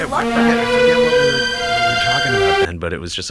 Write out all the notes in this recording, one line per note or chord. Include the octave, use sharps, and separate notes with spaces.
A#3
B4
G6
F5
G6
G4